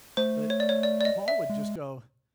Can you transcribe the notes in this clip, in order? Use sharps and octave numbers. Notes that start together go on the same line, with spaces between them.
A3 C5
C#5
D5
C#5
D5
D5
D#5
E5
G#3